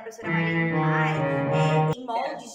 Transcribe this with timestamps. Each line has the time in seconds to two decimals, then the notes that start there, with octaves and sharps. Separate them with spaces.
0.25 E3
0.72 D#3
1.17 C#3
1.49 D#3